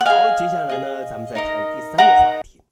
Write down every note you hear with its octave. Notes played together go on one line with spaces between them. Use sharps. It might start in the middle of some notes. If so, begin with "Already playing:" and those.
F#5
G#4 D#5 F5 G#5
G#4 D#5
D#4 A#4 D#5
D#4 A#4 D#5 F#5 A#5